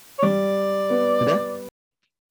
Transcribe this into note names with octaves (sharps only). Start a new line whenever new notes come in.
C#5
G3 D5
B3